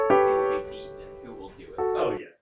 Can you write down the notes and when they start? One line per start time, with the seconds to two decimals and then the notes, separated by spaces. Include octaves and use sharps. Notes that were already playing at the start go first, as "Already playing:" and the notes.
Already playing: A4 C#5
0.10 G4 B4
1.78 F#4 A4